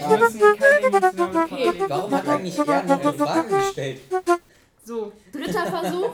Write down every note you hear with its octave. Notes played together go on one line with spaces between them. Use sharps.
A4
A#4
G#4
C#5
D5
C5
G4
F#4
F4
E4
F4
G4
F#4
C#4
D4
D4
D4
C#4
C#4
D4
D4
E4
G4
F#4
F4